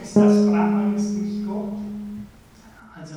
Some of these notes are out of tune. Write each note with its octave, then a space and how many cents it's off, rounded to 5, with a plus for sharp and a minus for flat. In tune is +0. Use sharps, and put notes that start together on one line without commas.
G#3 +0